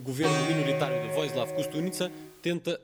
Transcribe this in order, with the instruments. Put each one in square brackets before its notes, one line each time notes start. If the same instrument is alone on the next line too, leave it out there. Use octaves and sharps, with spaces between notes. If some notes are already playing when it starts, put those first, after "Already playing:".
[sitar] D#3 D#4 F#4 [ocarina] C#5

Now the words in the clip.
governo minoritário de Vojislav Kostunica tenta